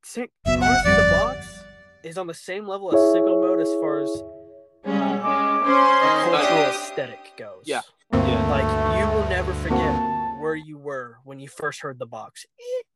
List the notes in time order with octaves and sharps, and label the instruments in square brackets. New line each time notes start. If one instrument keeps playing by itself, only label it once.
[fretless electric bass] F#1 B1 B2 [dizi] E5
[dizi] F#5
[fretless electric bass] G1 F2 G3 [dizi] D5
[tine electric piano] E4 G#4 C#5 E5
[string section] G3 G#3 C#4
[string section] G#3 C#4 [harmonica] D6
[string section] C#4 C5 C6
[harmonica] D#3 D#5
[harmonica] D4 E5 [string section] G4 D#6
[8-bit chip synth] D2 G2 D3 [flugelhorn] A3 [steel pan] A#3 C4
[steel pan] A#3 C4 F#4 [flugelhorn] A5